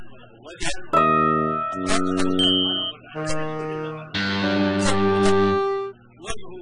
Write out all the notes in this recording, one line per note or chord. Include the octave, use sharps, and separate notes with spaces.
D#2 D#5 E5
F#2
F#7 G7
D#3
G2
F#3 D4
G4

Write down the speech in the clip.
وله وجها وله اخلاق له ذات سبحانه وتعالى. لا يشبه جل وعلا. لا يشبه خلقه. وجهه